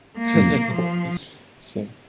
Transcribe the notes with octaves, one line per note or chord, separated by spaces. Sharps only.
A#3
F3